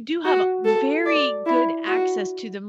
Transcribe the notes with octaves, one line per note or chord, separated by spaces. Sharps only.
F#4
A4
D5
E4
F#4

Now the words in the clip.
do have very good access to them.